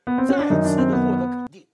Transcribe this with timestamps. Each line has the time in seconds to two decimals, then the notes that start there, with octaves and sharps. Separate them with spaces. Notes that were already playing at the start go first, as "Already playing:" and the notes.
0.07 B3
0.18 C4
0.29 C#4
0.39 D4
0.50 F#2 D#3 D#4
0.65 D4
0.78 C4
0.92 B3